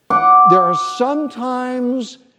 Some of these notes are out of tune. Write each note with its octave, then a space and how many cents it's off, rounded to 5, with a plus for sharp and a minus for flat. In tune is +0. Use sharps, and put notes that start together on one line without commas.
F#5 +0 D6 +0